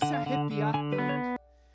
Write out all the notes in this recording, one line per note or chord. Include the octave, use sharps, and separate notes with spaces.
D3 F#5
F5
D3 F#5
D3
D3 G#5
B4
B3
C#5